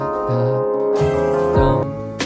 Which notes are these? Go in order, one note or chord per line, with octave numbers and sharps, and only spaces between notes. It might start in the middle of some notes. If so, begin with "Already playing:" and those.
Already playing: C#3 G#3 D#4 F4
C4
C#3
G#3
C#3
C4 G4
C#3 G4
F3 F4
A#2 D#4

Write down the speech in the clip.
哒噔。